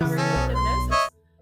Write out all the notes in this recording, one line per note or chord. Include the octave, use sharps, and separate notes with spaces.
C#3 E3
C#4 A4
B1
C6
C#5 D#5 E5